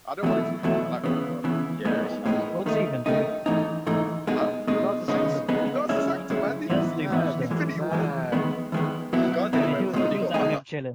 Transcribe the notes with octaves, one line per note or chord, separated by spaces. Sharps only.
E2 B2 F#3 A3 E4
E2 B2 F#3 A3 E4
C#3 E3 B3
C#3 E3 B3
A2 G#3 B3 D#4
A2 G#3 B3 D#4
D#2 D#3 A3 D#4
D#2 D#3 A3 D#4
G#2 E3 A3 D#4
G#2 E3 A3 D#4
B2 G#3 D#4
B2 G#3 D#4
C#3 G#3 B3 D#4
C#3 G#3 B3 D#4
F#2 C#3 G#3 C#4 E4
F#2 C#3 G#3 C#4 E4
G#2 E3 B3 E4
G#2 E3 B3 E4
F#2 E3 G#3
F#2 E3 G#3
E2 D#3 G#3 B3
E2 D#3 G#3 B3
B2 F#3 B3 E4
B2 F#3 B3 E4
C#2 B2 G#3 D#4
B2 G#3 D#4